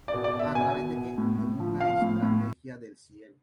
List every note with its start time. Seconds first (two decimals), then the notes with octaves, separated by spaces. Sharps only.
0.08 D5
0.13 B2
0.24 D5
0.35 B2 E5
0.55 B2 G#5
0.76 B2
0.97 B2
1.18 A2
1.39 A2
1.60 F3
1.80 F3 F5
2.02 A2
2.23 A2